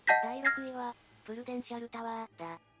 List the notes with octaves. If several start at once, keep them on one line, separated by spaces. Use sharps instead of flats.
D#5 F#5 A5 G6 A#6 B6
F6 G#6 A#6 C7